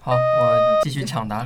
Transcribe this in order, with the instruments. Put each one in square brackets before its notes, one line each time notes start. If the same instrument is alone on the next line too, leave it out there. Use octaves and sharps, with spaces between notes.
[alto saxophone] D#5